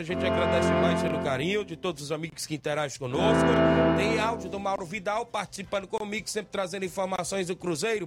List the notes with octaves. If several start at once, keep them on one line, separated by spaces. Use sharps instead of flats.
F2 C3 F3 A3
E2 C3 E3 A3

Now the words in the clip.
A gente agradece mais pelo carinho de todos os amigos que interagem conosco. Tem áudio do Mauro Vidal participando comigo, sempre trazendo informações do Cruzeiro.